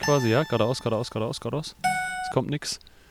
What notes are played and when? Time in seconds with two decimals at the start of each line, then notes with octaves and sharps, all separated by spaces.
0.03 A5
1.84 F#5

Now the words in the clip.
quasi, ja, geradeaus, geradeaus, geradeaus, geradeaus. Es kommt nichts.